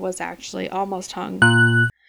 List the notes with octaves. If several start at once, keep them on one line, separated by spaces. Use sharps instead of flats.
A#2 F#6